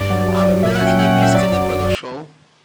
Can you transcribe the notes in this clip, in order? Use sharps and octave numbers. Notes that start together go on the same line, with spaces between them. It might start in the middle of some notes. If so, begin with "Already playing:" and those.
Already playing: G2 D5
F#3
G2
F#3
A#2 E5
F#5
C#4
G5
C#4 F#5
F#5
A#2
E5
F#3 D5
F#2
F#2 D5